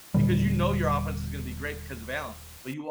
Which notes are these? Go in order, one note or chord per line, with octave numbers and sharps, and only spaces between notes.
D#1 A#2 D3 G3